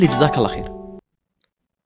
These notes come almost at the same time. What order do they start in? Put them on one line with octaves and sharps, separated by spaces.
G3 A3 F#4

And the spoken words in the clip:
لي جزاك الله خير.